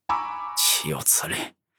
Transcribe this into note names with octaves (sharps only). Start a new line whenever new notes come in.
G#5 A#5 B5 C#6 D6 E6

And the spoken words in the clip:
：“岂有此理！